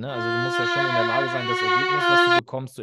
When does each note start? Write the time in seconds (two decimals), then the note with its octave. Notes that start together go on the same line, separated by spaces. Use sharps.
0.12 F4
1.37 F#4
2.00 F4